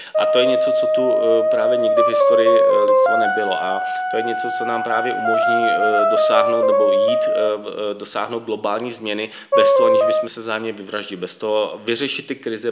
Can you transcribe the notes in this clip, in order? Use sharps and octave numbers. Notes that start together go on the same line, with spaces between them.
D#5
D5
D5
C#5
C#5
C5
C5
F5
F#5
F#5
F5
E5
F5
F5
F5
F5
E5
D#5
D5
C5
C#5
D#5
C#5
C5
D#5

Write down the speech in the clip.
A to je něco, co tu právě nikdy v historii lidstva nebylo. A to je něco, co nám právě umožní dosáhnout nebo jít, dosáhnout globální změny bez toho, aniž bychom se vzájemně vyvraždili, bez toho vyřešit ty krize